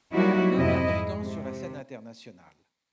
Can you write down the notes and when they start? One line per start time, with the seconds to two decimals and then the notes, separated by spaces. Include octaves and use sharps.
0.14 F#3 G3 A#3 D#4 E4 F#4
0.56 F2 G#2 C3 E4 D#5
0.92 G#3
1.23 C3